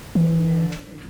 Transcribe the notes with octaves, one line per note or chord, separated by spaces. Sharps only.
E3